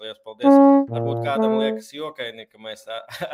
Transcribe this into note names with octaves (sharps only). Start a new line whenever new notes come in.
C#4
A#2
A3